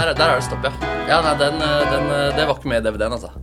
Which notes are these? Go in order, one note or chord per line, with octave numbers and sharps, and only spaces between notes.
B2 G3
G#3 B3 E4 G#4
F#2 B3
D3 C#5
B3 E4 C5
A#3 B3